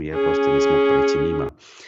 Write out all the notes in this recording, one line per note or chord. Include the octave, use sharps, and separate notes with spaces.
C#4 G#4